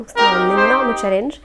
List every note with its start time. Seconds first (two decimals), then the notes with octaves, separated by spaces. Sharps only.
0.17 C4 D#4 G4 A#4
0.56 C5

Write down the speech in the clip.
C'était un énorme challenge.